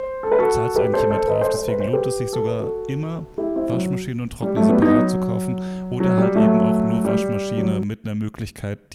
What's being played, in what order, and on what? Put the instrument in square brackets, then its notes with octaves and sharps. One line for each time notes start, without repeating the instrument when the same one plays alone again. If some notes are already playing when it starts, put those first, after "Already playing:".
Already playing: [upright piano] C5
A4
B4
F#4 A4
G4 B4
A4 C5
A4 C5
B4 D#5
A4 C5
A4 C5
B4
C5
G4 B4
A4
B4
F#4 A4
E4 G4
C4 E4
F#3
G3
F#3 A3
G3 B3
B3 D#4
F#3
F#3
G3
F#3 A3
G3
F#3